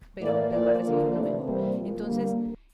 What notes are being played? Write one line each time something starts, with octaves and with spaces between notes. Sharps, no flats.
A2 E3 A#3 D5
A#2 F3 A#3 D5
D3 F3 A#3
C3 E3 A3 D5
C3 E3 G3 A#3 C5
A#2 F3 A#3
D3 G3 A#3